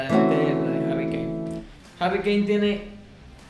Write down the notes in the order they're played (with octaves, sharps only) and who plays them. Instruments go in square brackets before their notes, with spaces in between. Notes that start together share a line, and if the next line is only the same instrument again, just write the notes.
[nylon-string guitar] E3 A3 C4 C#4 F#4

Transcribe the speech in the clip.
adelanté, la de Harry Kane. Harry Kane tiene